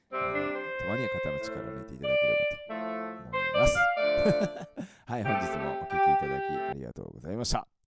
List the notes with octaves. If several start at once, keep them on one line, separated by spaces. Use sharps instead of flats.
C3 G3 C4
D4
C5
A2 A3
D5
A2 F3 A3
C5
D5
F5
D3 F3 A3 D5
C3 A3 G4 A4
G4
A4
G4
G4
G4
C3 A3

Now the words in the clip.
あの、たまには肩の力を抜いていただければと思います。はい、本日もお聴きいただきありがとうございました。